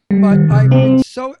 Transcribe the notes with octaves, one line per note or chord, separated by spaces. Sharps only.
G3
D#3
C3
C4